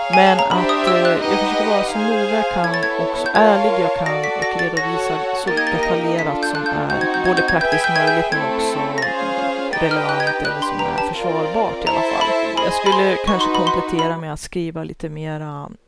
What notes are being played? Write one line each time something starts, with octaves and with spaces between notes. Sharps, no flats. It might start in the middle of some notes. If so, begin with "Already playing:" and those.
Already playing: G#4 C#5 F5 A#5
G#5
A5
A#5
D4 G4 C5 E5 B5
D#6
E6
F#6
D#4 G4 B4 D#5 F#5
G#4 C5 F5 G#5
B3 E4 A4 C#5 G#6
A6
G#6
G6
F4 A#4 C#5 F5 A5 G#6
F#4 A4 D5 A#6
B6
A#6
A6
F#4 A4 C#5 F#5 A#6
A#3 D#4 G4 A#4 D#5 A6
G#6
A6
A#6
D4 F4 A4 B6
G6
F#6
G6
C4 D#4 F#4 G6
G#6
G6
G#6
G6
G#6
G#4 B4 E5 G5 G6
G#6
G6
G#6
G6
A3 C4 E4 A4 G#6
A#6
C#4 F4 G#4 C5 F5 A6
D#4 G4 B4 D#5 G5 A6
F6
F#6
G#6
G6
D4 G4 B4 F#6
C6
A#5
A5
C4 F4 A#4 D5
E4 A4 C5 E5 A5 A#5
B5
G#4 C5 D#5 G#5 B5
B5
C6
D#4 F#4 B4 C#6
C6
B5
C6
B5